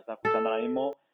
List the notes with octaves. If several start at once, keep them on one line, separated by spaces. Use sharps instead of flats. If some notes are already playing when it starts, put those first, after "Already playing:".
A4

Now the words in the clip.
estar escuchando ahora mismo,